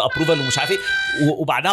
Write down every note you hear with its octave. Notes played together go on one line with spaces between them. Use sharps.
B4
G5